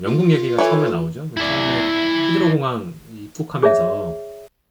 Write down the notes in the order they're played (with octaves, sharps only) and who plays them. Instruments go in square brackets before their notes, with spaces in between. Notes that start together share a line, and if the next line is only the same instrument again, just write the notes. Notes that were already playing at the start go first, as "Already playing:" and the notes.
[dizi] F4
[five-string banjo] E3 E4 C#5 [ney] A4
[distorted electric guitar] E4 D5
[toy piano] G#4 C#5 D5 E5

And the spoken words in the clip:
영국 얘기가 처음에 나오죠. 그 처음에 히드로 공항 입국하면서